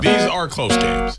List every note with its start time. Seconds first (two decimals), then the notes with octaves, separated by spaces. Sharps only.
0.06 G#3 B3
0.70 F#3 A#3